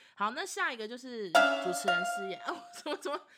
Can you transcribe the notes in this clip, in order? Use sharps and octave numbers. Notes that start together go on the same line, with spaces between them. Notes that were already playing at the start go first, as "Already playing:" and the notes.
C#4 D4 E5 F5
F5